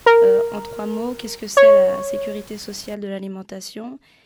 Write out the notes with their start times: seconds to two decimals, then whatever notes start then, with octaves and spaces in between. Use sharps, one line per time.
0.06 A#4
1.57 C#5